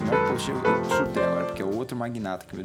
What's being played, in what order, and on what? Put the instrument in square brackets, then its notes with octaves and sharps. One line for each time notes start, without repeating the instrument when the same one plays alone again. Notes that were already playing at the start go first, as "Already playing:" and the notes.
Already playing: [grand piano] F#2 D#3 G#3
A4 B4
C3 F3 A3 A4 B4
A#4 C5
C5 D5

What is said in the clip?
O New York Post eu, eu surtei agora, porque é o outro magnata que veio